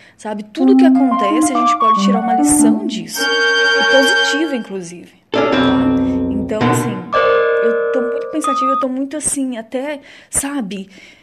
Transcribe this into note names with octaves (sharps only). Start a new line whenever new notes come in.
C4
F5
C6
D#4
F5
D6
C#6
G3
F#5
D4
A3
C#4 A#4 G6
C#4 D4 A4
B1 F2 C4
B2 D3 D#3
A#4 C5 D5 D#5 D6
D#6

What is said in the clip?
sabe? Tudo que acontece, a gente pode tirar uma lição disso. E positiva, inclusive, tá? Então, assim, eu tô muito pensativa, eu tô muito assim, até, sabe?